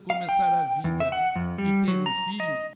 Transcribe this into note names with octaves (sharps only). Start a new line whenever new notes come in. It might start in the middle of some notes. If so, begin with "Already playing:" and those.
F5
G5
E2
E5
F#5
F2
G3
F#3
A#5
D#5